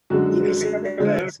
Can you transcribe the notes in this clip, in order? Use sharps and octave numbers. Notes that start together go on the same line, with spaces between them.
F#2 D3 G#3 F#4
D3 G#3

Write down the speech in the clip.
Y Pero viceversa.